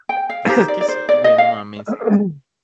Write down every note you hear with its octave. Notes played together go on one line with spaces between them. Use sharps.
G5
F5
D#4 G4 A#4 C5
D5
D5
C5
D5
D#5
F5